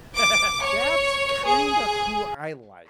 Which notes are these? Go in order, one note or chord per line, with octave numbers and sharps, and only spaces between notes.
D6
C#5
G#4